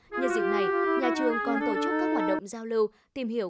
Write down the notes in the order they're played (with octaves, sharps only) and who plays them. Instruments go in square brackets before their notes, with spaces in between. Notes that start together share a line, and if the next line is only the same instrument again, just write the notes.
[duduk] F4 [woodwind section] G#4
[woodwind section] G4
F#4
G4
[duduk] F#4
F4
E4
[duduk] E4 [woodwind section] F#4
[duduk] D#4
[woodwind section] G#4
[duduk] C#4
[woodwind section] G#4
[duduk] D4 [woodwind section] A4
[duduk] D4 [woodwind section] A4
[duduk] D#4
[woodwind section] A4